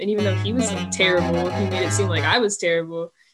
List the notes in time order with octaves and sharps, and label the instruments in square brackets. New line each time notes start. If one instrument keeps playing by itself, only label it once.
[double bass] G#2 [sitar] F#3
[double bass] F#2
[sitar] A3
G3
F3
E3
[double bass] F2 [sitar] B2
[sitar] A#2
A#2
[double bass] G2 [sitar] B2
[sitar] B2
[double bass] G#2 [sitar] C3
[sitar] C#3